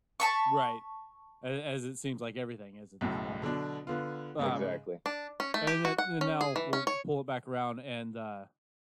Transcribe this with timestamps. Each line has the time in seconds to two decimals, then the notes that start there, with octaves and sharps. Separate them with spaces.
0.20 A5 B5 C#6
3.01 B1 F#2 A2 C#3
3.42 B2 D3 F#3 D4
3.87 D3 B3 F4
4.39 G#2 C#3
5.06 D4
5.40 C#4
5.54 A3
5.67 G4
5.85 F#4
5.98 F#5
6.21 C#4
6.41 G#4
6.56 E3
6.73 C#4
6.87 C#5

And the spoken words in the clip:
right. As, as it seems like everything is at this point. Yeah. Um, exactly. And then, then now we'll pull it back around and uh,